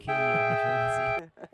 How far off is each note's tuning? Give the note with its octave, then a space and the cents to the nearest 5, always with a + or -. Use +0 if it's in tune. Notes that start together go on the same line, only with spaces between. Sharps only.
G#4 +0 E5 +0 G5 +0